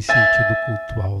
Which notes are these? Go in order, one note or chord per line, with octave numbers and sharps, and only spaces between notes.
E5 G#5 A6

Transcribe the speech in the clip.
sentido cultual,